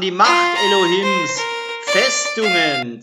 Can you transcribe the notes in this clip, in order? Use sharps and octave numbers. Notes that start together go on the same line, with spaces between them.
F4
A#5
C5
A#4
D5
F5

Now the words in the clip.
die Macht Elohims, Festungen